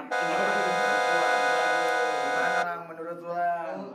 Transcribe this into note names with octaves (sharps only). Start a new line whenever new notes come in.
B4 C5 D#5 F5 F#5 G#5